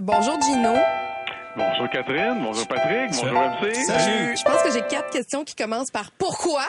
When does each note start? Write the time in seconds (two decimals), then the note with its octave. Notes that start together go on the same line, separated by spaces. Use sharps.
0.12 F5 A5
0.41 A5
0.53 G5
0.64 F5
0.75 E5 G5
1.59 E5 G5
2.18 E5 G5
2.76 E5 G5
3.35 F5 A5
3.94 E5 G5
4.46 D5
4.52 C5 E5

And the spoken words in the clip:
Bonjour Gino. Bonjour Catherine, bonjour Patrick, bonjour MC. Salut. Je pense que j'ai quatre questions qui commencent par pourquoi.